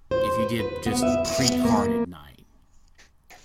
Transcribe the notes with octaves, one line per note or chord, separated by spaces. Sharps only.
C5
B4
B4
B3
E5
B3
A#3